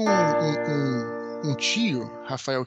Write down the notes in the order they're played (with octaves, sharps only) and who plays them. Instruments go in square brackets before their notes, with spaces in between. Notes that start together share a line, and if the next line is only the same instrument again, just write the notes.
[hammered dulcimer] A#2 D4